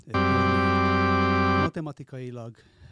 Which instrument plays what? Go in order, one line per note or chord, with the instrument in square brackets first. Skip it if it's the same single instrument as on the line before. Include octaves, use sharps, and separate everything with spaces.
[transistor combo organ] F#2 G3 C4 G4 D5 D6